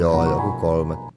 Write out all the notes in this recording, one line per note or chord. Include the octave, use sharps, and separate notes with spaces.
B1 A#2 F3 B3 F#5 A#5
A#5 C#6
G#5 B5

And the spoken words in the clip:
Joo, joku kolme,